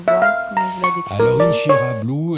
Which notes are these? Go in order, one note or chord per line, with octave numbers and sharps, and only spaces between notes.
E5
F5
A#5
C#6
A#4
D5
C#5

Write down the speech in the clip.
voir, comment vous la décrivez? Alors Inchira Blue